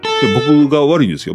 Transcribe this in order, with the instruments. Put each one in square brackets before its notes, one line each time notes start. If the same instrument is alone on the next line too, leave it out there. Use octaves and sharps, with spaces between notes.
[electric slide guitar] A4